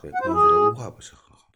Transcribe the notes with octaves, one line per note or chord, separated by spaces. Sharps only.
F#5
C5
E4
G#4